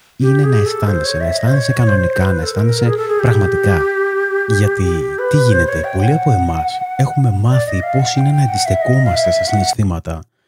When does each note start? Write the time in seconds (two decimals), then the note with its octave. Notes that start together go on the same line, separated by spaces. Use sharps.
0.22 G4
0.44 G#4
0.66 A4
0.88 C5
1.05 C#5
1.21 E5
1.38 D#5
1.47 C5
1.54 C#5
1.88 C5
2.20 B4
2.43 A4
2.54 A#4
2.86 G#4
2.97 A4
3.08 G#4
3.20 G4
4.85 G4
5.19 B4
5.51 C5
5.68 C#5
5.84 G5
6.01 F#5
7.50 D5
7.66 D#5
7.83 F5
7.99 F#5
8.16 G5
8.32 G5
8.48 F#5
8.66 E5
8.82 D#5
9.05 F5
9.15 E5
9.48 F#5